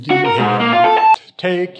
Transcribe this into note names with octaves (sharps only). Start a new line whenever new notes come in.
F#4
A#4
G#2
A#3
F4
A4
A5